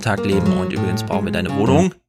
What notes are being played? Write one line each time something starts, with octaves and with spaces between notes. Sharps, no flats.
A#3
F2
F#3
A2
G#3
C#3
F#2